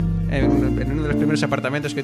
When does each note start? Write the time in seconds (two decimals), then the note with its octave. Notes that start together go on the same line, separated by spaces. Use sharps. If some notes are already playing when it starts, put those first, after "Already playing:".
Already playing: G1 G2 E3
0.38 A#1 A#2 A3 D4 F4
1.11 A#2 A3 D4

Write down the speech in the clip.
en, en uno de los primeros apartamentos que